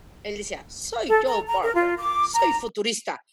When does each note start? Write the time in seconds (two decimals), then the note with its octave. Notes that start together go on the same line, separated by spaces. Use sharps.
1.08 A4
1.28 A#5
1.47 A#5
1.63 A#4
1.74 F4
1.98 D6
2.34 A#5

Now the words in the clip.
él decía, soy Joel Barker, soy futurista.